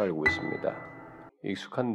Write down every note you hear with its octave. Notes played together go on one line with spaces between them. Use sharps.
B6